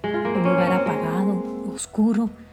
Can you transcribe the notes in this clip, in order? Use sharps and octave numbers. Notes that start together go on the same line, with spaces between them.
G#3
F4
A#3
C4
C#4
C4
C#4
C4
G#3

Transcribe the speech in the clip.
Un lugar apagado, oscuro,